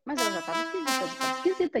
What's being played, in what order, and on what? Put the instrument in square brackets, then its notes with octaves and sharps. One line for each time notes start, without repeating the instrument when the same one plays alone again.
[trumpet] E4
E4
C4
C4